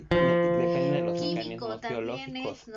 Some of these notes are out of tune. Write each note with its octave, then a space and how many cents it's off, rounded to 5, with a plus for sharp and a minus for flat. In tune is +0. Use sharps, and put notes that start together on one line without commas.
F3 -25